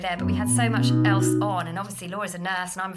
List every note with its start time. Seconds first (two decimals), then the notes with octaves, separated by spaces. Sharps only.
0.18 F#2 B3
0.37 B3
0.46 A#2
0.56 A#3
0.68 C#4
0.75 B2 B3
0.90 D#4
1.05 E4
1.19 D#4 F#4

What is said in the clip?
there. But we had so much else on, and obviously Laura's a nurse, and I'm a